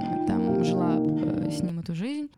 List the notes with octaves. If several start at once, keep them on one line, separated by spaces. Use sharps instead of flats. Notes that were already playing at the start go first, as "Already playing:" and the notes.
Already playing: D#4 G5
F3
A#3
C3 F5
D#4
A#3
D#3
D4
D4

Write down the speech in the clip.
там жила э, с ним эту жизнь.